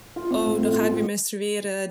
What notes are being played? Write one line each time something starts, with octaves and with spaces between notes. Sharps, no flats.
F4
C4
A2
A3
F4
C4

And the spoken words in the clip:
oh, dan ga ik weer menstrueren.